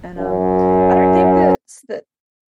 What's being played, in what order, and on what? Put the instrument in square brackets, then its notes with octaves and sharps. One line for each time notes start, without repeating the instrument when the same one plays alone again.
[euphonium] F#2